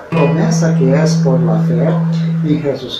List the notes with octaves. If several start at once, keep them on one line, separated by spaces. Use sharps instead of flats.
E3 B4